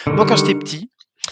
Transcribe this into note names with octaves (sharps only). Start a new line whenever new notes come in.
D3 D#3 G3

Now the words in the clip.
Moi, quand j'étais petit